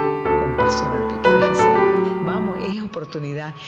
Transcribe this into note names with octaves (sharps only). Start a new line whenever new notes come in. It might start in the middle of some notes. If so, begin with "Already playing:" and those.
Already playing: D3 G4 A4
D2 A4
A2 B4
A3
F#3 B4
D5
A2 A4
G4
F#3
B1